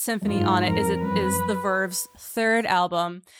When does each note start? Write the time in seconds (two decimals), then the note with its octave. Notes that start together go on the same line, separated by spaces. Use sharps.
0.22 F#2
0.27 G#2 F4
0.64 F2 A#4
1.02 F#2 B4
1.11 F2
1.19 F#2